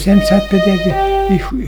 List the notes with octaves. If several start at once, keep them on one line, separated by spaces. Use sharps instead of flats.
D#5
D#5
G4